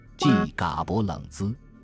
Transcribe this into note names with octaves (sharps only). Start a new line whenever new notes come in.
F#3 G#3 F#4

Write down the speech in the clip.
即嘎伯冷兹。